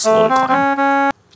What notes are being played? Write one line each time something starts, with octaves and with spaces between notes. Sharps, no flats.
A3
C4
C4
C#4
C#4